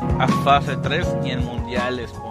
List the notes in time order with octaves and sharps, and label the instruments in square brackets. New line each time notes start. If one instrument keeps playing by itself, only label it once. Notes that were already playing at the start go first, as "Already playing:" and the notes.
[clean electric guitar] D#2 C#3 F3 B3